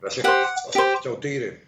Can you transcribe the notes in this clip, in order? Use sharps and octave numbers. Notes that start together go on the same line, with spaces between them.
G4 C5 F#5
G4 C5